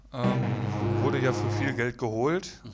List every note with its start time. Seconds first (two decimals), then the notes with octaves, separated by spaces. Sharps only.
0.24 C2 G3
0.42 G#2
0.81 C2 F4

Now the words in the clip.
Ähm, wurde ja für viel Geld geholt mhm.